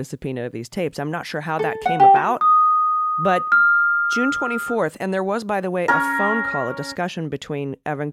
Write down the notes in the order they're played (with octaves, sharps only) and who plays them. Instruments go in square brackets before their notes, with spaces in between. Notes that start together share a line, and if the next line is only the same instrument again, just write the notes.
[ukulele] A4
F#5
G4
F#4
[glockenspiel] D#6
F6
[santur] C#4 A#4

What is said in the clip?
a subpoena of these tapes. I'm not sure how that came about, but June 24th, and there was, by the way, a phone call, a discussion between Evan